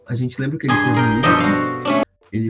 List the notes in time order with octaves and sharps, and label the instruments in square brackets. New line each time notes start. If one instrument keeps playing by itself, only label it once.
[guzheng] G2 G#4 G#5 C6
G#4 A#4 G5
G2 B2 F3 A4 D#5 G5
F#4 F5
A3 C#4 D4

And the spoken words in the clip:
a gente lembra que ele fez no Liverpool, ele